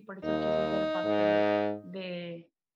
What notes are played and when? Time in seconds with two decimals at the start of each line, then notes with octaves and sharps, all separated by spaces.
0.24 D#2 D#4
1.05 G#2